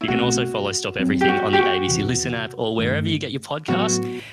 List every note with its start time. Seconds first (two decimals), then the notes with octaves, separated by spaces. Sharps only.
0.01 E4
0.08 C2 B2 A3 C4 F#4
0.98 F#2 F#3 C4
1.21 G4
1.28 F#4
1.53 G4
1.59 F#4
1.88 E2 C3 E3
2.78 G2 D#3 A3
3.68 A2 F#3 B3 F#4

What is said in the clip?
You can also follow Stop Everything on the ABC Listen app or wherever you get your podcasts.